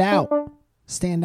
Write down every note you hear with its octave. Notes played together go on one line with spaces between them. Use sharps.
D4
D4